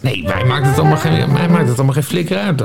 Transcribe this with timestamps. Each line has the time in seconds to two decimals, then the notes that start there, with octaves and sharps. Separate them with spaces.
0.24 D5
0.35 G2 C5
0.48 F#4
0.61 G4
0.73 G2 A4
0.83 G4
0.92 D#4
1.02 F#4
1.11 A2 G4
1.21 C3
1.30 D3 A4
1.39 F#3
1.50 G3 A4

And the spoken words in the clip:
Nee, mij maakt het allemaal geen, mij maakt het allemaal geen flikker uit.